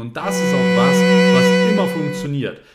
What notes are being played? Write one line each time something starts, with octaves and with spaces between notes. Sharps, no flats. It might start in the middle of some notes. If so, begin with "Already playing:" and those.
F#3 B4